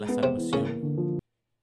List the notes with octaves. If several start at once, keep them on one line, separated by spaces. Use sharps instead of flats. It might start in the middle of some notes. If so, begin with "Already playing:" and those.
Already playing: G#3
B3
C3 B3 C4
E3
C#3 A#3 C#4
A#3
D3
F3